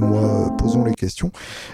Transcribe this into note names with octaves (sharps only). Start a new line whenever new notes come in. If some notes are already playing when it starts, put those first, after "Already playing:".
C4 D#4
A3 C4
A3
A#3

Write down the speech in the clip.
moi posons les questions.